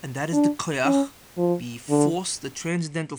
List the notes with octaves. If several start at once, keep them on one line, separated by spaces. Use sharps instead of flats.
D4
C#4
F3
D3